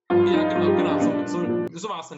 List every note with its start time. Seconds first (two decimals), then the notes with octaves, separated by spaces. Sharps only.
0.10 G2 F3 F4
0.34 D#4
0.55 G2 F3 F4
0.67 G4
0.78 D4
0.89 D4
1.00 A#2 F3 D4
1.45 A#2 F3